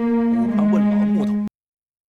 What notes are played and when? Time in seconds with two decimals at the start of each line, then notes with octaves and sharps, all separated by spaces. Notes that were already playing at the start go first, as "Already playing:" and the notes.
Already playing: A#3
0.48 G#3